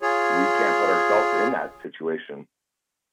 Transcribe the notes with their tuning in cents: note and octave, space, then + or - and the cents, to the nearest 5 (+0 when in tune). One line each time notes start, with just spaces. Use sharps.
F4 +0 G#4 +0 C#5 +0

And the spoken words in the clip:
we can't put ourselves in that situation